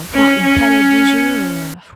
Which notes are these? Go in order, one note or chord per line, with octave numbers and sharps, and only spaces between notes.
C#4
C#4